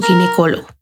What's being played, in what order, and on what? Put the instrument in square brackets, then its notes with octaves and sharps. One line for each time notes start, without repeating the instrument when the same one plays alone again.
[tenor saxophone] A#4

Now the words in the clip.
ginecólogo,